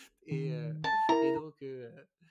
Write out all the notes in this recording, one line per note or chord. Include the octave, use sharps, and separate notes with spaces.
D#3
A5
E4 A#4 A#5